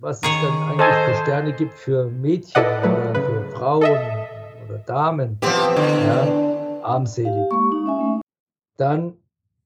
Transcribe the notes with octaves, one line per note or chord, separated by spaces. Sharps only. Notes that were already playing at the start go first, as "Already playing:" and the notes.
D#3 G#4 C#5
A4 C5 D#5 G#5
E4 A4 B4 D5 D#5 F#5
F#3 A3 B4
C#3 B4
A4 D#5 E5
E3 F3 B3 C4 G4
D3
D4
D#4 G4 F5
G4
G#3 A#3 C#6
D#4
C#4 E5 G#5
A3 C#4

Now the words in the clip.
was es dann eigentlich für Sterne gibt für Mädchen oder für Frauen oder Damen, ja, armselig, dann